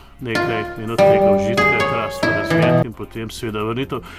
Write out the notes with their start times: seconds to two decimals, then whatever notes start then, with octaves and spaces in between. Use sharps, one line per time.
0.35 F4
0.98 G3
1.57 G#4
1.80 C#5
2.23 E4
2.50 E3
2.62 B2